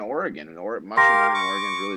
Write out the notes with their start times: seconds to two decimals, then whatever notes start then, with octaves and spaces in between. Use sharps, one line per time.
0.97 G4 A#4 F5 C6 A#6
1.34 C#6 D6